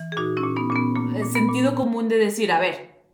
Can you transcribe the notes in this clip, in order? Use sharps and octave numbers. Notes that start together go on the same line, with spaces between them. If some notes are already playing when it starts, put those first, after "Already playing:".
Already playing: E3
G#4
A#2 D#4 F#4
C#4 E4
A#2
B3 D#4
A#2 C#4
B3
A#2 A#3
A#2
B3
A#2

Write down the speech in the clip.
sentido común de decir, a ver,